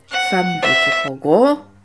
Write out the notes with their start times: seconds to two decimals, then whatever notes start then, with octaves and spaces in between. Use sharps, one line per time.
0.11 F#5
0.62 E5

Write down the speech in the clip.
sami wiecie kogo.